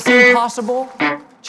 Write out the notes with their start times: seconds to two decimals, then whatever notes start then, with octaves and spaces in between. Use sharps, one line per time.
0.07 B3
1.01 D3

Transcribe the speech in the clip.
seem possible, but